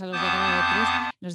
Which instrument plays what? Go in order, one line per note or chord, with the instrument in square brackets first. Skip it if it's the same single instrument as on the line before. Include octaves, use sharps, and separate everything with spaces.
[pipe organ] F2 B3 A5 D6 D#6 G6